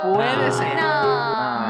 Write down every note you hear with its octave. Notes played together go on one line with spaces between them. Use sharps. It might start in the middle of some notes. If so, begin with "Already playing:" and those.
Already playing: D#4
C#3
B2
C#4
C#3 D#4
C#3 F#4